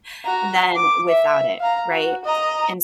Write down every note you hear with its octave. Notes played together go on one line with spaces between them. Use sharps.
F#4 A#5
D6
E5
F5 A#5
F#4
D#5 A#5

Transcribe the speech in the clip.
than without it, right? And